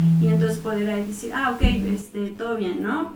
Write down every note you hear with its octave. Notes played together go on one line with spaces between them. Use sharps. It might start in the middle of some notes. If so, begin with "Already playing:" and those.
Already playing: E3
G3